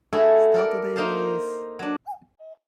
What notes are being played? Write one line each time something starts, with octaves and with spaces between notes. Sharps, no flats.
A3 E4 F#4 G#4 A4
A4 A#4 D5
A#3 D#4 C5 F5 A5
F#3 D4